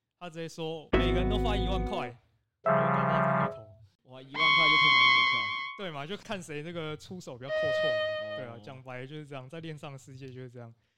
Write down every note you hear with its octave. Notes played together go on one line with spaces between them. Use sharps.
G#1 B3 F#4 E5
C#3 F3 G3 E5
C6 C#6
D#5